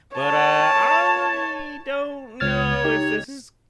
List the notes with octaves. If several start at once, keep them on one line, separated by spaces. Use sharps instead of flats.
C#5 A5
C#2 C#5 F6 A6
D#4 G4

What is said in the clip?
But uh, I don't know if this is